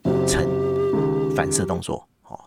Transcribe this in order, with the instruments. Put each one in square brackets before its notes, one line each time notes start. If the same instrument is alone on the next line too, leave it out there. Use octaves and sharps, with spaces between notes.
[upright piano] F#1 F#3 C4 [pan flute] G4
[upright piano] C#2 D#3